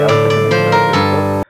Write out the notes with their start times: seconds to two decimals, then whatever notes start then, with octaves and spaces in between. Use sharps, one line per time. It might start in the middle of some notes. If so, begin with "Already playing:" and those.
Already playing: D3 E5
0.08 A2 D5
0.30 D5
0.51 F3 C5
0.72 A#4
0.93 G2 A4